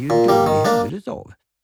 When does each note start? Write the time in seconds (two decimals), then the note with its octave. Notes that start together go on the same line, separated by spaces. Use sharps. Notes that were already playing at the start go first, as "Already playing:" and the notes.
0.10 A#2
0.28 G3 A#3
0.47 D#3
0.65 A#3 D4